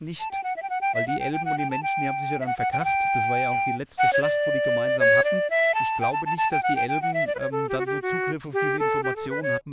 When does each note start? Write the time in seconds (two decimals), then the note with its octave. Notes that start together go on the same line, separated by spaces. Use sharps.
0.20 A5
0.31 G5
0.44 F#5
0.56 E5
0.63 G5
0.70 F#5
0.81 G5
0.95 E5
1.08 F#5
1.19 G5
1.33 G5
1.45 F#5
1.58 G5
1.71 A5
1.83 G5
2.40 E5
2.46 F#5
2.58 F#5
2.72 G5
2.80 F#5
2.85 G5
3.98 F#5
4.13 C#5
4.23 D5
4.99 C#5
5.24 D5
5.50 E5
5.74 A5
6.01 G5
6.12 A5
6.25 A5
6.38 A5
6.51 G5
6.63 F#5
6.76 G5
6.88 G5
7.02 F#5
7.14 E5
7.27 D5
7.35 B4
7.39 C#5
7.51 A4
7.69 G4
7.78 F#4
7.86 G4
8.02 F#4
8.53 G4
8.79 A4
9.03 G4
9.16 A4
9.29 B4
9.42 C#5